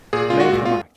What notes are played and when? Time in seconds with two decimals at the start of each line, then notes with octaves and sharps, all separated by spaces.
0.13 A#2 G#4
0.30 G#3 F4
0.40 F#4
0.52 A#2
0.65 F4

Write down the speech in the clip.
meegemaakt.